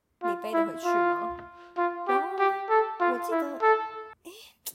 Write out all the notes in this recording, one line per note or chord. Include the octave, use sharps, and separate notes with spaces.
F4
E4
F4
F4
G4
G4
A4
F4
E4
A4